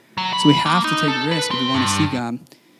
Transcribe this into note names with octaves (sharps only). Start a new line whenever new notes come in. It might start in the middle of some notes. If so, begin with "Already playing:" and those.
F#3
B5
A#3
D#4
A4
B4
C4
G2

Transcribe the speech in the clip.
So we have to take risk if we want to see God